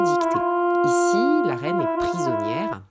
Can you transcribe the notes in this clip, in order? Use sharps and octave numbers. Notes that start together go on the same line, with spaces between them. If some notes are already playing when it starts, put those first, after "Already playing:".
Already playing: F4
E4
F4
F4
E4
F4
F4
E4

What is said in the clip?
dicter. Ici, la reine est prisonnière,